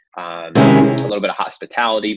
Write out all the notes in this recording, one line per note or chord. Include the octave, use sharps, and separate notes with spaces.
C3 D#3 G#3 C#4 E4